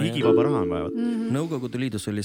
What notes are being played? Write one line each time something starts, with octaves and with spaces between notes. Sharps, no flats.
C#4 E4 F4 A4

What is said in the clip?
igivaba raha on vaja. Nõukogude Liidus oli